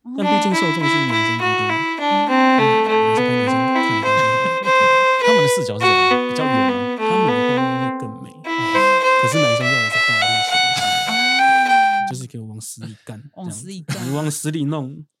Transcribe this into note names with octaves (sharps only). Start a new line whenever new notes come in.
D4
E4
E4
E4
F#4
E4
D4
C4
A3
A3
B3
C4
E4
C5
C5
B4
F#4
B3
C4
B3
A3
B3
C4
E4
C5
C5
D5
E5
E5
F#5
F#5
F#5
F#5
G5
G5